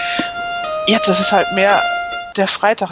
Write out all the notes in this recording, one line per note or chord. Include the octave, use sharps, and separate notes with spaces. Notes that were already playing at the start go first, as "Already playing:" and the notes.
Already playing: F5
F5
D#5
D#5
F5
F5